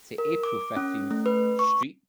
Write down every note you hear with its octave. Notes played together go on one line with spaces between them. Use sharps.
A#4
D6
C#4
A3
B4
C#6